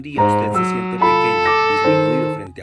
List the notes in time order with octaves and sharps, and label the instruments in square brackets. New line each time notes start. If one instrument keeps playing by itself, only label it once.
[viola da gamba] G#2 [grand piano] C5 A#5
[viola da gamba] F#3 [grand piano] E6
[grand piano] F4 B5 [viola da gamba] A4
[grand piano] D6 A#6
D#3 C5